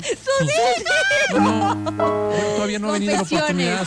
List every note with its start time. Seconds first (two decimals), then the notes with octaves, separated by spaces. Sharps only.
1.35 G#2
2.00 G#3 E5 B5 C#6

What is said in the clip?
Sus hijos. No, no. Bueno, todavía no ha venido la oportunidad.